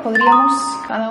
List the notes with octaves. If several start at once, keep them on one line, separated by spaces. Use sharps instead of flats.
A6
C6
A#5
D#6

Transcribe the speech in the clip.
podríamos cada